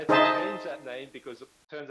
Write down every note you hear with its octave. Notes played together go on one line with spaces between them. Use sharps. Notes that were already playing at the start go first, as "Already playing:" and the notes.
D#4 G#4 C5 D#5 E5 A5